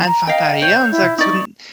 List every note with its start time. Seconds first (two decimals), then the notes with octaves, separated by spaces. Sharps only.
0.06 A#5
0.27 D#5 F5 G5
0.62 C#5 G6
0.92 E4
1.18 D#4 D5 C#6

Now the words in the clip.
einfach daher und sagt zu den,